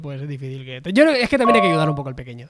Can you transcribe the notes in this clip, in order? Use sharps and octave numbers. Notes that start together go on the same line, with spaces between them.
D5 F5 C#6